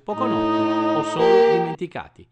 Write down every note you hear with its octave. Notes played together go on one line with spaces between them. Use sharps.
A2 D#4
A#3 G4